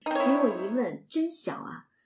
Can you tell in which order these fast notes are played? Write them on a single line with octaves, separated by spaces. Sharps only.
D#4 C4 C#5 E4